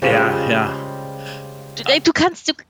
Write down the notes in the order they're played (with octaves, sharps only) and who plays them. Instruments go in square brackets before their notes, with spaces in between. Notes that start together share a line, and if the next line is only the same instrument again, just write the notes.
[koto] C#3 G3 G#3 [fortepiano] F4 G4 C5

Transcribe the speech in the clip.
Ja, ja. Du, du kannst, du,